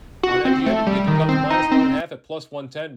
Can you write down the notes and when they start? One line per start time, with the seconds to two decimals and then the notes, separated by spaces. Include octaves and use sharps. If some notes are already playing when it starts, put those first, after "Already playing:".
0.23 F#4
0.45 C4
0.66 A3
0.87 G3
1.08 D#3
1.29 C4
1.50 D#4
1.71 C4